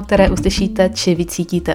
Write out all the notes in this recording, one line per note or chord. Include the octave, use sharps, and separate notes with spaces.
D4
C#4
D4
C4
A3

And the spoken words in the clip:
které uslyšíte či vycítíte